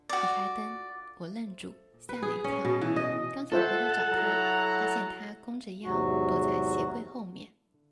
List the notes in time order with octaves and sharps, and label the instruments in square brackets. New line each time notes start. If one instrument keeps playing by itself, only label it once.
[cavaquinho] F#4 D5
[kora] B4
G#4
C#4
B2
E3
D#5
[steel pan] F4 C5 E5 [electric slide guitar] A4 [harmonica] F#5
[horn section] F#3 E4 A#5
[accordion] E2 G#2 C3 F#3 F#4